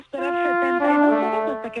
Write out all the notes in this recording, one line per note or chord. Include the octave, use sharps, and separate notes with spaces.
F4
D4
A3